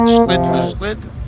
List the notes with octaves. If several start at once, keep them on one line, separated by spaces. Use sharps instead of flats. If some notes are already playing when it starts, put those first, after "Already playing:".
Already playing: A#3
C3 F3